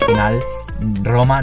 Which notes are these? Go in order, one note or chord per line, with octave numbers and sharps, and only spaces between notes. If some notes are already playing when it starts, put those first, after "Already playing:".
C#5
A#4
C5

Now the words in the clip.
final Roma